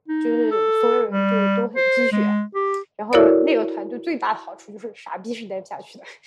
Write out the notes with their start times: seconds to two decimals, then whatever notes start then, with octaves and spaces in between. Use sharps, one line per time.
0.08 D#4
0.51 A4
1.11 G3
1.76 C5
2.12 G#3
2.55 G4
3.13 E4 F#4 A4 A#4 C#5 D5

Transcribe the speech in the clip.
就是所有人就都很鸡血。然后那个团队最大的好处就是傻逼是待不下去的，